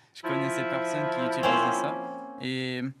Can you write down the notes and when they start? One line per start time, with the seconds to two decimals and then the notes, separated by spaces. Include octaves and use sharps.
0.23 F3 E4
1.43 A#3 C4 C#4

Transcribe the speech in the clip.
je connaissais personne qui utilisait ça et